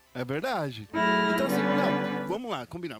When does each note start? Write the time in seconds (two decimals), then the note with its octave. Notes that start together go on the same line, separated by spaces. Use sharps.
0.94 F#3 A3 E4 G#4 F6 A#6
1.47 D3 G3 B3 C#4 B4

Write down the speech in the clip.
É verdade. Então, assim, não, vamos lá, combinar.